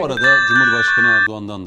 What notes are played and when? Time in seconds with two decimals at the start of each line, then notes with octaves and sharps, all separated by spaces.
0.17 G6
0.24 D6 A6
0.40 D6
0.51 G6
0.55 F#6 A6
0.72 F#6
0.88 C#6
1.04 C#6